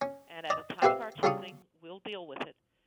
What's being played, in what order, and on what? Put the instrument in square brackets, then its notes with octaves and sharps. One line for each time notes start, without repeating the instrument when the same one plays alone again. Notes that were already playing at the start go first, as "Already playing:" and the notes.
[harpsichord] C#4
D5 D#5
C4 F4 G4 B4 E5 C6
C#3 G3 D4 F4 C#6 D#6